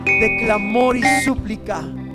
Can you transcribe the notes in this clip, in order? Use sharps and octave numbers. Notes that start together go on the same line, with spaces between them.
G4 C#7 D#7
C#4 D4 G5 A#6 C7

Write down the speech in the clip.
de clamor y súplica,